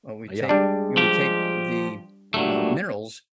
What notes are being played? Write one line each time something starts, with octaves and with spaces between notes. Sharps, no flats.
G3 G#3 D4
F3 G4
G2 A#2 F#3 A3